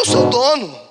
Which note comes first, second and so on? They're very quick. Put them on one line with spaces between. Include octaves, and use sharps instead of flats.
G#2 B2 D3